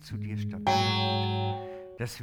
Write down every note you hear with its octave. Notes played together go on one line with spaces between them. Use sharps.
G#2 G#3
G#2 F#3 G5